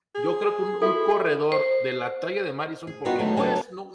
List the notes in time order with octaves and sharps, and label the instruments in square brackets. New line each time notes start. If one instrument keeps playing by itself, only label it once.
[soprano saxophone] G#4
[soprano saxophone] E4 [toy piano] F#4 A4
[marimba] C5
[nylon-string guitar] G#4
C#3 G3 B3 D#4 F4 F#4
D#3 F#3 A3
C3 F#3 D4 D#4 G#4 A4